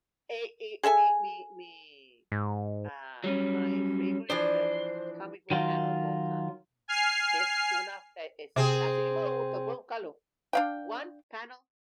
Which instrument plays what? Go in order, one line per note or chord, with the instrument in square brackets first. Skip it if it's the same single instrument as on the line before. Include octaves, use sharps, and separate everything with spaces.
[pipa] G#4 A4 E5 G#5
[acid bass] G#2
[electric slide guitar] F#3 G3 C#4
[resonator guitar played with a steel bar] E3 F3 D4 [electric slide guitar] C5
[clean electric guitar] D#3 F#3 F4
[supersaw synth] G#5 F6 C7
[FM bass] C3 [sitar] C4 G#4
[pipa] D4 F5 G5